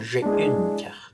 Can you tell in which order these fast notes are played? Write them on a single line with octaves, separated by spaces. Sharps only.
D4 G#3 E4 G#4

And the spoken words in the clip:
J'ai une carte.